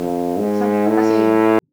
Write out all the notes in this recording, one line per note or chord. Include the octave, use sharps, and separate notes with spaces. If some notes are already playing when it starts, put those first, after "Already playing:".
Already playing: F2
G#2
A2